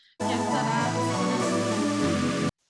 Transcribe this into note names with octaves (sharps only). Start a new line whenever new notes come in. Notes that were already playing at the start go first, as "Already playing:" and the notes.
G#2 G#3 B3 E4 A5
C#3 E3 A3 D4 B5
A2 E3 B3 E4
B2 F#3 B3 D4 C#6
A2 F#3 B3 E4 D5
A2 G#3 D4
F#2 C#3 E3 G#3 B3 D5